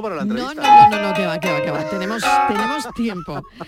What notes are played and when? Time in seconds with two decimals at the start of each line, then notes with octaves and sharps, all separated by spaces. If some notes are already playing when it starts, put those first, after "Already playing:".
0.64 G#4 A4 B4
0.92 D4 D#4
1.15 D#4
1.43 D#4 C5
2.23 C4 C#4 F#4 D#6
2.55 A4 D#6